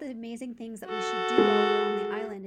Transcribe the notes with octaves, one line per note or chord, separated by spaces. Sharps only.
F#4 A4
G#3